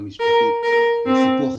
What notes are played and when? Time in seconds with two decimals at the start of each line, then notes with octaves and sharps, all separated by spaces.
0.20 A#4
0.63 A#4
1.06 C4